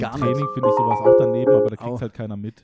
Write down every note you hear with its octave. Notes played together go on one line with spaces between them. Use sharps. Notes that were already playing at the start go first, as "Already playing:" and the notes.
D#4 G#4 C5 D6
D6
D#4 G#4 C5 C6
A#5
G#5
F4 G#4 C5 G#5
D4 G#4 C5